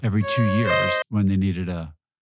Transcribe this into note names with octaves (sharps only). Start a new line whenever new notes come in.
C#5
C5 D#5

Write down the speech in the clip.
every two years when they needed a